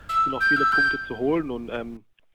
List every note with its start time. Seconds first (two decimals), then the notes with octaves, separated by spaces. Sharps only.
0.09 E6
0.41 G6
0.56 E6
0.72 G6